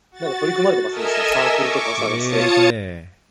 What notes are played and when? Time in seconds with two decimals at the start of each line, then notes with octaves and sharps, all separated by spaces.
0.10 F#4 A6
0.88 A4 A#4 D#5 E5 G#5 E6
1.59 C#6 D6
2.26 F4 C#5 A5 D#6 A6 C#7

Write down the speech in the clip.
なんか取り組まれてませんでした？サークルとかを探して。えっ、ー、とね、